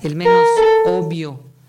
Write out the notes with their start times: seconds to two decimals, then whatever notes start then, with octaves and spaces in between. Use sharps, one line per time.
0.25 A#4
0.57 A4